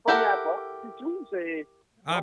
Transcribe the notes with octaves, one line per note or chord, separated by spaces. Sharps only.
E4 G4 A4 A#4 F#5